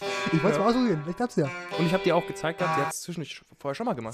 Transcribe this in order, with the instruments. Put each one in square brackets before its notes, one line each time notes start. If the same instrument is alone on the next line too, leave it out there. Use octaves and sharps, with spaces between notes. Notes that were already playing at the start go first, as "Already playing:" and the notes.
[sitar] B2 G3
F3
G3 B4
B2 D#3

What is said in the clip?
Ich wollte es Ja. mal ausprobieren, vielleicht klappt's ja. Und ich habe dir auch gezeigt gehabt, sie hat es zwischendurch vorher schon mal gemacht.